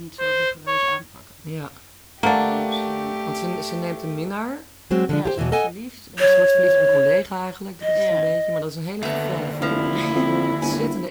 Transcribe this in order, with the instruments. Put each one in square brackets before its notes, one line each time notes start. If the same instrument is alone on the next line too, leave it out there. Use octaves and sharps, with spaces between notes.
[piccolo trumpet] C5
C#5
[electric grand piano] A3 [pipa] A#3 D4 [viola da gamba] G4 [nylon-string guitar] A#4 F#5
[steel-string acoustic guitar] F#3 G#3 C4 F#4
D3 F3 D4
G4 G#4 C5
E2 B2 D#3 E3 E4
A4 D#5 F#5 G#5
[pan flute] C#5
D#5
[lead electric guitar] D#2 D3 [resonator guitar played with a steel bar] A3 B3
[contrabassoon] F1 [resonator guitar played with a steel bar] F3 [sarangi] E4
[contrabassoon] F2
[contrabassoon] G1 [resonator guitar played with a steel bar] G#5